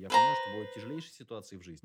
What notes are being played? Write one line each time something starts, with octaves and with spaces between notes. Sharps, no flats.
B4 C5 A#5